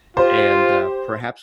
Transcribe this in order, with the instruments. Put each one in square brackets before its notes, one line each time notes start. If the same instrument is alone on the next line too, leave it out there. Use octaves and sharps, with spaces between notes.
[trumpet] F4 [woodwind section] G4 [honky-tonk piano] C5